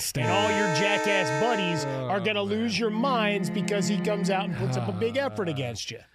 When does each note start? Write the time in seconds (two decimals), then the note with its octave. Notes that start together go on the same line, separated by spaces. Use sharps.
0.21 D#4 A4
2.80 F3 G#3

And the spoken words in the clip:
and all that. your jackass buddies are going to lose your minds because he comes out and puts up a big effort against you.